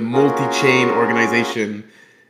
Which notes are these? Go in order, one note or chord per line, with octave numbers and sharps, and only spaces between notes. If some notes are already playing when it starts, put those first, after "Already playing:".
A#3 C#4 F4 F#4 G#4 A#4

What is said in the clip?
multi-chain organization.